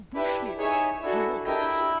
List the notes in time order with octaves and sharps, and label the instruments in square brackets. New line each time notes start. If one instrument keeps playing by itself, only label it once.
[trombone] D4 [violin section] E4 G4 B4 E5
[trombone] D#4 [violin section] G#4 C#5 E5 G#5
[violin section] D4 F#4 A4 [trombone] E4
[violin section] D4 G4 A#4 D#5 G5 [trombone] E4